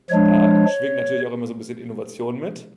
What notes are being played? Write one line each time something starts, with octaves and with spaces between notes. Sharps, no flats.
F3 G#3 D4 C#5